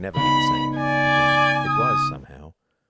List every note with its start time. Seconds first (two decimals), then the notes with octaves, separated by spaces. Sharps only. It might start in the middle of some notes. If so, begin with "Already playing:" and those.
0.17 C#3 B3 D#4 B5
0.76 D5 G#5
1.68 D#6